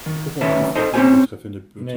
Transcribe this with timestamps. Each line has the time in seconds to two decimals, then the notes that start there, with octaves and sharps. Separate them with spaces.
0.06 D#3
0.41 D2 D#3 C#4 B4 E5 A5
0.75 D#4 A4 C5 D#5 A5
0.94 C4 C#4 F4 G4 C5 G#5